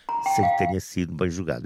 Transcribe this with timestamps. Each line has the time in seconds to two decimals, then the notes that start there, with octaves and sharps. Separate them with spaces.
0.09 A#5
0.26 G5
0.43 F5